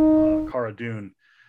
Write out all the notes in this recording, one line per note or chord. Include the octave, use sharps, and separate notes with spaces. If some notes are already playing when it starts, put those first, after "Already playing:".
Already playing: D#4